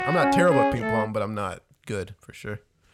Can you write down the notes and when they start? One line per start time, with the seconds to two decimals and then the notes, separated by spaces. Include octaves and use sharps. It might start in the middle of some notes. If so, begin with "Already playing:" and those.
Already playing: F#4
0.19 C#4
0.49 C#4 G#4
0.81 A3 A4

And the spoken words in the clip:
I'm not terrible at ping pong, but I'm not good for sure.